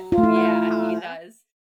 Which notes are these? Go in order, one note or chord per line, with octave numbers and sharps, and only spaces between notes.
F4
A3
E4